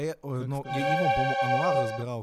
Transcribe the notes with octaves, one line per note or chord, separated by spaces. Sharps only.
C#5 G5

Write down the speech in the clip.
э, но я не помню, по-моему, Ануар разбирал